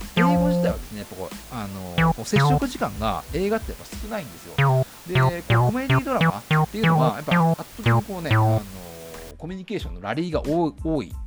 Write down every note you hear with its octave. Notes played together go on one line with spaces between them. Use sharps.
F3
E3
C#3
D3
C#3
C3
C3
A#2
B2
C3
E3
D#3
E3
D#3
F3
E3
A#2
A2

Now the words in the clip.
英語自体はですね、やっぱこう、あの、こう接触時間が映画ってやっぱ少ないんですよ。で、こうコメディドラマっていうのは、やっぱ圧倒的にこうね、あの、コミュニケーションのラリーが多い